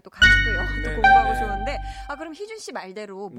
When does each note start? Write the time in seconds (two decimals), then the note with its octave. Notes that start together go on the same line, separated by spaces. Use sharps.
0.22 G1 D#3 F#6 A#6 C#7
1.04 G5